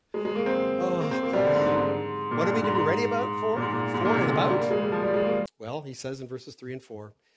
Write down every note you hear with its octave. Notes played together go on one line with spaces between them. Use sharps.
G#3
G#3
A#3
C4
A#3
C4
A#3
G3
D3
G#2
G#2
G#2
A#2
G2
G#2
G#2
G#2
A#2
G#2
A#2
G#2
A#2
C3
D3
G3
A#3
G#3
G3
F3
G3
G#3
A#3